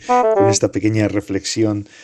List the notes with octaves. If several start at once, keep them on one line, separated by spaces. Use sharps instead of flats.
B3
A3
G3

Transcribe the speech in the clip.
con, esta pequeña reflexión